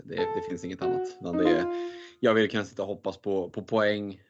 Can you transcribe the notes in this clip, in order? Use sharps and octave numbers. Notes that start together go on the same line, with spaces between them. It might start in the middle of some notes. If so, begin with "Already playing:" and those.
A4
F#4
D#4
F4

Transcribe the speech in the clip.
det, det, finns inget annat. Det, jag vill kanske sitta och hoppas på, på poäng.